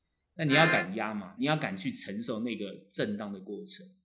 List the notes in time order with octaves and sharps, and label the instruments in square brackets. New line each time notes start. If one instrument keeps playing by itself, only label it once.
[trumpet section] G#3 C4 F4 C5